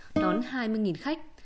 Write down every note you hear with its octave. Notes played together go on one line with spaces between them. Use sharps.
D#4